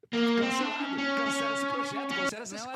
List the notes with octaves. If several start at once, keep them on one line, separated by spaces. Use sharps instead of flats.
A#3
C4
D4
C#4
C#4
C#4
C#4